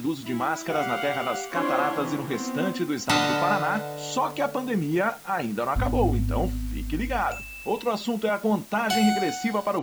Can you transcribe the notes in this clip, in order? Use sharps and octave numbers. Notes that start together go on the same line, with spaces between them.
E4
G4 F5 F#5
C4 D4 E4 F4 C5 C#5
E3
B3 C4
D3 B4 D#5 F5 F#5 A5
G#1 B3
F#5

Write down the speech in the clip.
do uso de máscaras na terra das cataratas e no restante do estado do Paraná, só que a pandemia ainda não acabou, então fique ligado. Outro assunto é a contagem regressiva para o